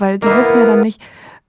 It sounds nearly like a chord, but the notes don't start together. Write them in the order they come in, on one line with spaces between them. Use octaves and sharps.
A#3 E4 B3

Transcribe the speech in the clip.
Weil die wissen ja dann nicht,